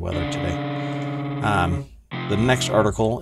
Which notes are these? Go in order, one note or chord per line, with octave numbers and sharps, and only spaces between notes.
C#3 D4
C3 F3